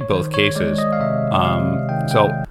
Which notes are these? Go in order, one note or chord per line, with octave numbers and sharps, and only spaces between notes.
C#5
D#3 C5
C#5
G#3 D5
D#5
F5
C3 E5
C3 F5
D#3 G5
G5